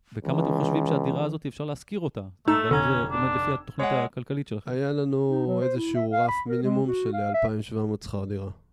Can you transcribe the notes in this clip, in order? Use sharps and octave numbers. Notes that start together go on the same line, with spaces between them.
C#2 E3
A3 D#4 A4 E6
F1 D3 C#4 A#5 G#6
D4
G#3 C#5 F#5
D#4
F#3
C5
E4
E5
F5
B5
A#4
G#3
F#4
F5
E5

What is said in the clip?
וכמה אתם חושבים שהדירה הזאת אפשר להשכיר אותה? זאת אומרת, והאם זה עומד לפי התוכנית הכלכלית שלכם? היה לנו איזשהו רף מינימום של 2,700 שכר דירה.